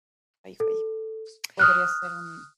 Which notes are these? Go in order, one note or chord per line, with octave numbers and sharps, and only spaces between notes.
A4
D#6 F6 F#6